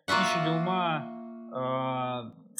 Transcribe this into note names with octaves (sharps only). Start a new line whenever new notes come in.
A#3 F4 F#4 E5 F#5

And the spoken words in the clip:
пищу для ума э,